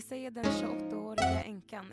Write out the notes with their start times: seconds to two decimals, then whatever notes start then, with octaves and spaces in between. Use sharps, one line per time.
0.44 F3 G#3 C#4 D#4
1.18 F2 C4 G4 E5 F#5